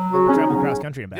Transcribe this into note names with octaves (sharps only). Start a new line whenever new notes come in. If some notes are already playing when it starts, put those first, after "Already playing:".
Already playing: F#3
C#3 F#4
C#4
C#3 D#4
B3
F#3 C#4